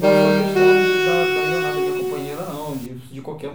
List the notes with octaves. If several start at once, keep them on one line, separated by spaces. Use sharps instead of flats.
D#3 G3
F#4